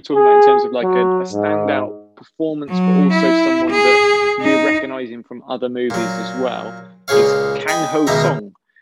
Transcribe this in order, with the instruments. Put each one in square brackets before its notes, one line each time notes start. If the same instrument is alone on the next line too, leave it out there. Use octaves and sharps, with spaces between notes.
[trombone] G#4
F#3
G#2
[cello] F#3
E4
G#4
D#4
[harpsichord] A#2 F#3
C#2 A#2 G#4 C#5 F5
D#5 G5 G#5 B5
C#2 B2 D#3 A#3 E5 A#5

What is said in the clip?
talking about in terms of like a, a standout performance, but also someone that we're recognizing from other movies as well, is Kang Ho Song,